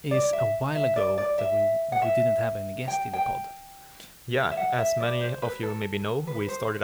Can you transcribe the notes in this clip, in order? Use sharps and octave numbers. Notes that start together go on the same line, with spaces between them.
D5
E5
E5
D5
D5
E5
F#5
E5
G5
G5
E5
F#5
E5
D5
C5
B4
A4
B4
C5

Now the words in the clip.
is a while ago that we we didn't have any guest in the pod. Yeah, as many of you maybe know, we started